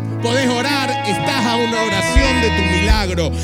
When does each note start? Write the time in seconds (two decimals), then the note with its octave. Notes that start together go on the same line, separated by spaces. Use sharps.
0.22 D#4
0.72 C#4
1.23 D#4
1.74 E4
2.24 D#4